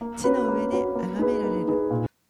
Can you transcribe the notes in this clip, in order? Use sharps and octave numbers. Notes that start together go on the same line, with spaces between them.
A#3
C#4 F#4 B4
A#3
C#4 F#4 B4
A#3
D#4 G#4 B4
A#3
D#4 G#4 B4
A#2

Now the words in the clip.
地の上で崇められる